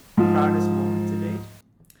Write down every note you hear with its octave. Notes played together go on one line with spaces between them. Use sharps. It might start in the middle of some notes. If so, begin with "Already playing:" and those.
G#2 F3